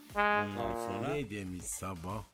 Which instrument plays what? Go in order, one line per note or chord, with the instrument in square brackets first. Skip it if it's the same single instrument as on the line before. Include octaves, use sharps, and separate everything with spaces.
[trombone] G#3
A#2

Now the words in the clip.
Ondan sonra Ne demiş sabah?